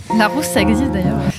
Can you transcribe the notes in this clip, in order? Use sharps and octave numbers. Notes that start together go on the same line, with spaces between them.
F3 A#5
D#2
C#3